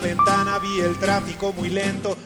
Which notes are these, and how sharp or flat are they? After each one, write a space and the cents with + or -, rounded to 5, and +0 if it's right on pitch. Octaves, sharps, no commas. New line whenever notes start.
D6 +0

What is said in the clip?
ventana, vi el tráfico muy lento.